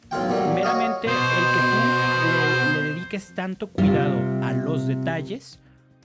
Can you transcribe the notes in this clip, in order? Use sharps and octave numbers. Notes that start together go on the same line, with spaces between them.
B1 A2 F4 G5
A#2 F#3 G3
F#4 C#5 D#5 F5
B2 C5
C3 G3 F4